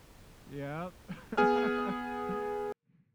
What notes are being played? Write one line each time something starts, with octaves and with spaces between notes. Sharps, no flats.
B3 G#4 G#5 F6